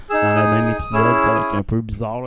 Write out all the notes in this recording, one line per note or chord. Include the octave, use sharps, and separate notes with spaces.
D#4 G#4 E6
D#6
D#6
C#4 E4 G#4 E6
D#6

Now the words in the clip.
dans le même épisode. Ça va être un peu bizarre.